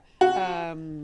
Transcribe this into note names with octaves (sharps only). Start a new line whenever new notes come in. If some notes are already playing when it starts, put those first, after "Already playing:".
F#4